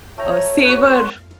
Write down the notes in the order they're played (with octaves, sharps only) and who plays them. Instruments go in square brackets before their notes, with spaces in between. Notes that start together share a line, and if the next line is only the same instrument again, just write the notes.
[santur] A3 G5 A#5 [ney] C#5
[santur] F#4 B4
[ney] C6